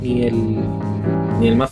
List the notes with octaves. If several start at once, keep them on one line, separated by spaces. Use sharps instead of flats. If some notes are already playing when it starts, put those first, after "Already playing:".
Already playing: G#2
E3 G3 C#4
G#2
E3 G3 C#4
G#2
E3 G3 C#4
G#2